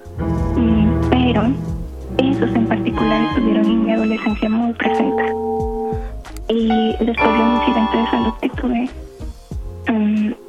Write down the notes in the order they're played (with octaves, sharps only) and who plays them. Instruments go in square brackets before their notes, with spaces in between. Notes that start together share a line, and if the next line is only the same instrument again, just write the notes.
[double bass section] A#1 D#2 E3 G#3
[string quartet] A#2 E3 F#3 G3
D3 D#4 G#5 C6
G3 C#4 E4
E6
[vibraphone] A#3 A4 G5
[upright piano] F#5
[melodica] G3 A5 C#6 [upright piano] D4 A4 D7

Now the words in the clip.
Mm, pero esos en particular estuvieron en mi adolescencia muy presentes. Y después de un incidente de salud que tuve,